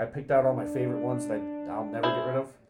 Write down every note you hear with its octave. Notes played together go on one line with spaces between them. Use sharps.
D4
E4 G#4 C5